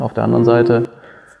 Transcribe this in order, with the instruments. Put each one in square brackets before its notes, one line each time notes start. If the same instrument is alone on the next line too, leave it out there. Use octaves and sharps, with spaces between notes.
[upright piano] A#2 [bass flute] F4
[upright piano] C3
A#2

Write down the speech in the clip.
Auf der anderen Seite